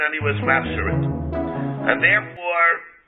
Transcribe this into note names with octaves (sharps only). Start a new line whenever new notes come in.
G#2
E3 B3
D#2
E3
C#3
D#2
C#3 E3 B3 E4
C#3
G#3 C#4 E4
B2